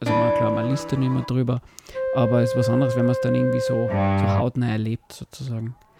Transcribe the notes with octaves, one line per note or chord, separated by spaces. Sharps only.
E3 D4
C5
G2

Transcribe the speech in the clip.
Also man, klar, man liest da nicht mehr drüber, aber es ist was anderes, wenn man es dann irgendwie so, so hautnah erlebt, sozusagen.